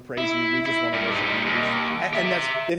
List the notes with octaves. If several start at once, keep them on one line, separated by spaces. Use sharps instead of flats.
E4
E4
G2
G3 D#4
D#2
G4 E5